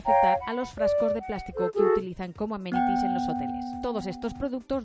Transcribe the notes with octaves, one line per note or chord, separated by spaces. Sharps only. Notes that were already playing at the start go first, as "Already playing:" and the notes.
C#5 F5 G5 A#5
F#5 B5
D5
F#5
A4 C5
F#4 G#4 A4
B3 F#5 G5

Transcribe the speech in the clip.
afectar a los frascos de plástico que utilizan como amenities en los hoteles. Todos estos productos